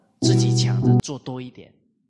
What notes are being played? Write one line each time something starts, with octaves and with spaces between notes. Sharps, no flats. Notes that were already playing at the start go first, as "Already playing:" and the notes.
B2 G3 B3 E4
B2 G3 B3